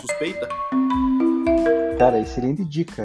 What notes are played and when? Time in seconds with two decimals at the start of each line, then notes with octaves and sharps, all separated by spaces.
0.09 D5
0.50 C#6
0.72 C4
0.90 B5
1.20 E4
1.47 E5
1.66 A#4
2.00 F#5